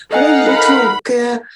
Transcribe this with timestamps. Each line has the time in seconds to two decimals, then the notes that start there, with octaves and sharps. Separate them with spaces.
0.11 D#4 A4 D#5 F5 F#5 G#5
0.50 A#4 B5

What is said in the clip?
veldig kloke